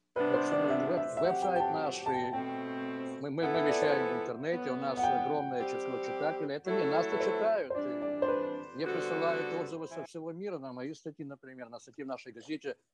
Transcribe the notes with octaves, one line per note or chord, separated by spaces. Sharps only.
C3 G3 B3 D4 B4
C5
D5
E5
E5
E5
F#3 C4 G4 F#5
G5
G5
A5
A5
G5
A5
B2 A3 C4 G5
E3 B3 E4 A4 F#5
E5
D5
C5
A2 F#3 B3
F#5
G5
G3 C4 G4
F#3 A3 E4 A4
B4
C5
C5
E3 G3 D4 D5
D5
C5
B4
D3 G3 B3 F#4 A4
E3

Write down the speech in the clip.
веб, ну, не веб, веб-сайт наш, и мы, мы, мы вещаем в интернете, у нас огромное число читателей. Это не нас-то читают, и мне присылают отзывы со всего мира на мои статьи, например, на статьи в нашей газете.